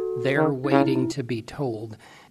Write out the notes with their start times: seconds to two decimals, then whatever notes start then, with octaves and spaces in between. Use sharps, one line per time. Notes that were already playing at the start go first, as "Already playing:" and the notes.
Already playing: F#4 A4
0.37 D#3
0.64 D#4
0.71 C#3 E4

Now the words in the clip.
there waiting to be told.